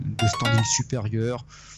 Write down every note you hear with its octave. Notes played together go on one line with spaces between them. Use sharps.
F5
C#6
C#4
A#5